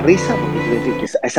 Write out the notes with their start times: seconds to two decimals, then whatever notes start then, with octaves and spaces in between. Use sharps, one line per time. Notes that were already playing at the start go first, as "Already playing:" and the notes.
Already playing: F2 D3 F3 C4
0.13 B4
0.53 B4